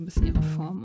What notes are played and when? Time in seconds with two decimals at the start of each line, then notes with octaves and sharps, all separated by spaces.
0.17 F4
0.23 E4
0.29 F3
0.35 D#3